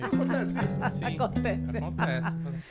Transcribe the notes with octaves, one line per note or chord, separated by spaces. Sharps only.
F3 C4
G1 C#3 F#3
D#2 B3
E3